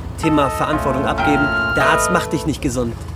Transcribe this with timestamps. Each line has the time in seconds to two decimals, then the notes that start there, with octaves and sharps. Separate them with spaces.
0.23 A4 D#5
0.73 A3 C#4 F4
1.18 A#2 G5 F6
1.80 A3 B4 D#5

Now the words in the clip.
Thema Verantwortung abgeben. Der Arzt macht dich nicht gesund.